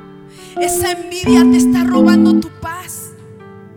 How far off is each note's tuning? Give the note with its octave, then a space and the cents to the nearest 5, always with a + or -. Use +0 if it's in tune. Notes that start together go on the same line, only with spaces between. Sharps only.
F4 +20 F5 +0
B3 +25 A4 -10
G#3 +20 E4 -25 C5 -30